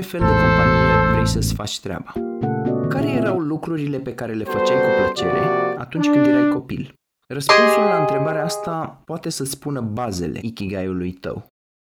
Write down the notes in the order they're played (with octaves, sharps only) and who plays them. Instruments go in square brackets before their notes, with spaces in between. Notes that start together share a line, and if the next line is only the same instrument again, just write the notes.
[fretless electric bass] A1 E2 G#2 [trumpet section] A4 C5
[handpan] A#3 F4 G4 F5
A#2 C#3 A3 C#4 A4 F#5
B3 C#4 F#4 D5 D#5
D#3 A#3
A#2 D#3 C#4 E4 G#4 E5
A#3 C4 F4 E5
[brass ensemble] G3 B3 F#4 A4 C5
C3 F3 A#3 F#4 G4 D5
D4
[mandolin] G4 G#4 D#5 C6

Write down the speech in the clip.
fel de companie vrei să-ți faci treaba. Care erau lucrurile pe care le făceai cu plăcere atunci când erai copil? Răspunsul la întrebarea asta poate să spună bazele ikigaiului tău.